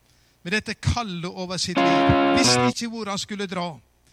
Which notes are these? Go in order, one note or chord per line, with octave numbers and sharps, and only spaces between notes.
C#4 F4
B2 B3